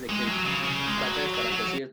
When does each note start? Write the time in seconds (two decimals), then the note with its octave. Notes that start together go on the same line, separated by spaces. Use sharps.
0.09 G#3
0.27 F#3
0.45 C#3
0.63 C#3
0.87 G#3
0.99 F#3
1.34 F#3
1.52 F#3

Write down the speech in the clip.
de que batallas para conseguir